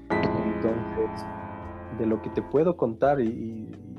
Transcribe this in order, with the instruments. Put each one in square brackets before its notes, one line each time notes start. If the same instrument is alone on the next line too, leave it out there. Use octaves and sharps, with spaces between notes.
[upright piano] F2 A2 G#3 B6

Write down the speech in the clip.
Entonces, de lo que te puedo contar y,